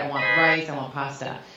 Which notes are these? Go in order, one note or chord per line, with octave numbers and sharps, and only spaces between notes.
B4 C5 D#5 G#5 B5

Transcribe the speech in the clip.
I want rice. I want pasta